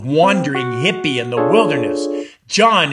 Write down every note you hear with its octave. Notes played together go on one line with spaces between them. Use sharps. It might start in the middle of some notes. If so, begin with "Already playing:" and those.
C4
F#4 F#5
D4 F4 G#4 A4 C#5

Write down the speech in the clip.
wandering hippie in the wilderness. John